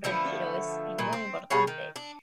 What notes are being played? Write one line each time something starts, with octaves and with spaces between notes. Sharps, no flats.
D3 F3 A3 B3
A#2 D#3 B4
C4
B2 G3 G#4 C#5
D#3
D4